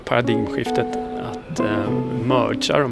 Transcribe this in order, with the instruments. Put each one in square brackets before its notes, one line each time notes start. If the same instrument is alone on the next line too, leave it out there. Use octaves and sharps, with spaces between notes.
[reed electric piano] C#4 G#4
B3 A4 F#5
B3 E4 C5
C3 B3 A4 A5
C4 D4